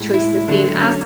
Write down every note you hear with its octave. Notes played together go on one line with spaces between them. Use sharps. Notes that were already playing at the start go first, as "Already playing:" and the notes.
Already playing: A2 G#3
E4
D3 F#3 A3 D4
C#4